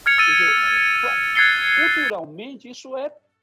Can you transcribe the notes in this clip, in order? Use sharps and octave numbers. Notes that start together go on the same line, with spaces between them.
F6 G#6 C#7 F7
E6 A6 D#7
F#6 G#6 A6 C7 C#7 G7